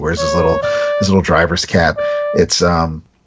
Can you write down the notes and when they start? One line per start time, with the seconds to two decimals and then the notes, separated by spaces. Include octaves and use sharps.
0.18 C#5
0.63 D5
1.98 D5